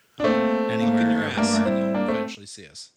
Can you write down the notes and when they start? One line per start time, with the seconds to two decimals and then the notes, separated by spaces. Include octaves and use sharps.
0.20 D4
0.24 A3 A#3 C4
0.81 A#3
1.37 A3 A#3 D4
1.52 A3
1.65 G3 C4 E4
1.94 A#3 D4
2.08 A3 C4